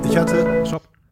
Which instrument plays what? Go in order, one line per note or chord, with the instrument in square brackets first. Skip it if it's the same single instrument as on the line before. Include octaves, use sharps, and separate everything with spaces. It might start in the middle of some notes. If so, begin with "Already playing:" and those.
Already playing: [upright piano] C#3 E3 A3
[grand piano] A4
B4
B4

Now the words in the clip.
ich hatte, Stopp.